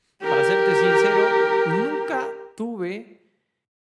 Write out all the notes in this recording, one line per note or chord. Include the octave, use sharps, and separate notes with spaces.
G4 A#4